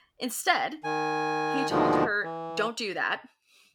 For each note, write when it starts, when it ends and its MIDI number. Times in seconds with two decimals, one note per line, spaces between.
0.84 1.67 51
0.84 1.67 80
1.70 2.04 39
1.70 2.04 47
1.70 2.04 50
1.70 2.04 51
1.70 2.04 53
1.70 2.04 56
2.23 2.67 52